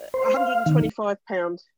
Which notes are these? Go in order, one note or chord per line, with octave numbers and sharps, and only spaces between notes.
C5
F5
D#3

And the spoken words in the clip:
125 pound